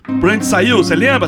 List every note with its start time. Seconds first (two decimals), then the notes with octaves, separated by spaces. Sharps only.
0.08 G#2 C4 D#4
0.29 F#3 C#4
0.40 C4 D#4
0.51 G#2
0.71 F#3 C#4 F4
0.93 G#2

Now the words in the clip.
por onde saiu, você lembra?